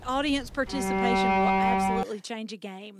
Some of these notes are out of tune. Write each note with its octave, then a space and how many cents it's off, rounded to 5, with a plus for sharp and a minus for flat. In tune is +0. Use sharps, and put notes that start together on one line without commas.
G3 -35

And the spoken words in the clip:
Audience participation will absolutely change a game.